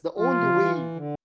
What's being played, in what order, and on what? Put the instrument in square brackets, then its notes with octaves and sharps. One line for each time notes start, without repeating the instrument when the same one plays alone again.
[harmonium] F3 [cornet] F4
[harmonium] C3
D3
E3
D3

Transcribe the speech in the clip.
the only way